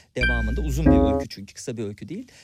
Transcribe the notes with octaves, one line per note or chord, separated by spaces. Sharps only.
A#1 G6 D7
D#2 C#3 C4 D#4